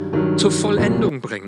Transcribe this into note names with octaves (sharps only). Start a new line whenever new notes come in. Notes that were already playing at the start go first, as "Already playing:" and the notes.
Already playing: G2 D#3 F#3
G2 D#3 F#3
C2 A#2 F#3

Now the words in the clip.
zur Vollendung bringen.